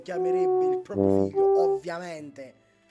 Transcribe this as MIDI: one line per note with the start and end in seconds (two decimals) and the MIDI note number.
0.15 0.77 66
0.96 1.25 43
1.36 1.75 67